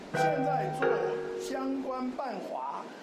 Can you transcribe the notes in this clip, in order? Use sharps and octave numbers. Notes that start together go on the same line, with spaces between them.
D#3 B4 E5 G5
F#4 G#4 A#4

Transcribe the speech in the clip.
现在做相关办法